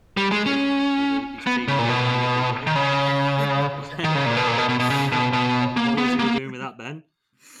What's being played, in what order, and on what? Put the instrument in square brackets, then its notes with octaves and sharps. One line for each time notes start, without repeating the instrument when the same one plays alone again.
[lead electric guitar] G3
G#3
C#4
B3
C#3
A#2
B2
D#3
C#3
D#3
C#3
A#2
B2
A#2
B2
B2
B2
C#3
B2
B2
A#3
B3
A#3